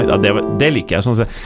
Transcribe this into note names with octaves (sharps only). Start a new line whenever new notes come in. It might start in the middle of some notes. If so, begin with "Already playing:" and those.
Already playing: A2 F3 A3 E4 G4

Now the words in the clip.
Ja, det, det liker jeg. Sånn sett.